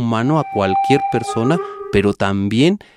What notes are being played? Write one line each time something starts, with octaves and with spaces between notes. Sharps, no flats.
G5
G#4
G4
G4
G#4
G4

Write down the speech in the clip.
humano, a cualquier persona, pero también